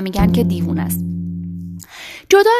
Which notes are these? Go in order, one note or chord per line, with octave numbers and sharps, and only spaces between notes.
F#2 F3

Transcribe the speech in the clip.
میگن که دیوونه‌ست. جدا